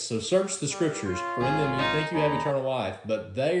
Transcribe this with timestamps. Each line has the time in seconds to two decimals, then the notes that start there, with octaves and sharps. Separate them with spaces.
0.71 G3
1.06 C#4 F4
1.40 G#1 G#4
1.78 D#4
2.14 D#2 C#4 D#4 A#5 B5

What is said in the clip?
So search the scriptures, for in them you think you have eternal life, but they